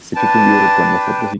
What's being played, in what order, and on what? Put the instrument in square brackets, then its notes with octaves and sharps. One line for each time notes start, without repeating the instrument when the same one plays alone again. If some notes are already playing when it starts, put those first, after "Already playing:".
[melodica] D4 B4 G5 [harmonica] A5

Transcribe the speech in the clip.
se chute un libro con nosotros y